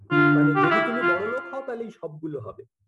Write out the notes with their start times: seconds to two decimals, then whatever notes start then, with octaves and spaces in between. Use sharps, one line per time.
0.11 D3 F4
0.56 G4
0.64 F4
0.71 E4
1.02 F4